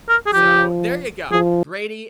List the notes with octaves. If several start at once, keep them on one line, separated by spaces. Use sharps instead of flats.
A#4
G#4
F3 G4
F3 G#4